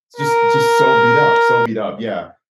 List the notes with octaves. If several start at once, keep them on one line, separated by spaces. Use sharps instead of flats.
A#4